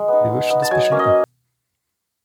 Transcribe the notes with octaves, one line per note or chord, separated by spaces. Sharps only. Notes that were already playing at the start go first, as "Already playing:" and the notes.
Already playing: G#3
B3 D#4
G#3
B3 D#4
A5
F#3 G#5
A#3 C#4
D#5